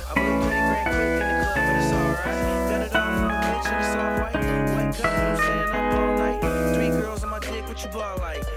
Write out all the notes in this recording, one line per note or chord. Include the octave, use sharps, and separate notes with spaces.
E3 A3 C#4 B5
A5
E3 B3 E4 F#5
G#5
C#3 E3 A3 E4 A5
F#3 B3 E4
F#3 A3 E4 F#5
G#5
G#3 B3 E4 G#5
C#3 G#3 D#4
E3 G#3 D#4 E5
D#5
G#3 B3 D#4 G#4
E3 B3 D#4